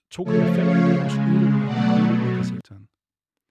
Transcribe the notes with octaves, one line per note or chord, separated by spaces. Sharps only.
C#3 F3 A3 A4 C#5
C#5 F5
C#3 G#3
B2 F#3 A3 D5 F#5